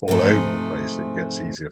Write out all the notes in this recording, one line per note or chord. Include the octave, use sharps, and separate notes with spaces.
G#2 C3 F3 A3 G#4